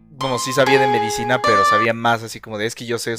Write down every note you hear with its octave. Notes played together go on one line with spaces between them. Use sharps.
C6
G#4
D5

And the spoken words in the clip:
vamos, sí sabía de medicina, pero sabía más así como de, es que yo sé